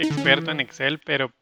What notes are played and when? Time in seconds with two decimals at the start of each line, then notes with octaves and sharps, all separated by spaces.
0.03 D#4
0.10 D3
0.17 C#4
0.24 E3